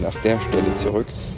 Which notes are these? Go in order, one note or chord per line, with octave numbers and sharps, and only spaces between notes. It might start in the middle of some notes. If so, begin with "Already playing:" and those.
A#4 C5
F#4 G4
G2 G#3 D4 E5
G#3 A#3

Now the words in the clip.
nach der Stelle zurück,